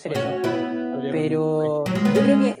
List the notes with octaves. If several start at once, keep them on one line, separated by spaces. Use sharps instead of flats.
C#4 F#4
B3 E4
F#3
G#3
B3
G#3 C#4